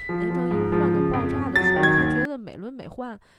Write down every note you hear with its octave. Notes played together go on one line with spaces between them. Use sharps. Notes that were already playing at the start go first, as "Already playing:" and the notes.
Already playing: B6
F3
F3
G#2
F3
C#3
F2
F2
F#3 A6
D#3
G#6
D#2